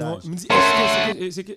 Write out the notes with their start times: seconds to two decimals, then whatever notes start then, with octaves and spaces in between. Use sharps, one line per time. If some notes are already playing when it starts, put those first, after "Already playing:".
0.50 A3 C#4 F#4 A#4 C#5 C6